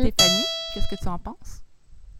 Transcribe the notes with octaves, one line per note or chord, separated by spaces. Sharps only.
E5